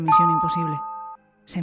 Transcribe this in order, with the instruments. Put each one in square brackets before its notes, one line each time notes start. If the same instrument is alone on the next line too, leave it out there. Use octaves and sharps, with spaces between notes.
[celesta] A5 D#6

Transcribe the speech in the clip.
misión imposible. Se